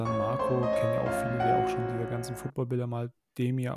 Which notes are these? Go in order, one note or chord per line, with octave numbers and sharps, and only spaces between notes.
A1 C#5 C#6
A3 C5 C6
D#5
A2 C#5
A1 F4 F5
F#4 F#5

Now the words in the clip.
Dann Marco, kennen ja auch viele, der auch schon diese ganzen Footballbilder mal, dem ja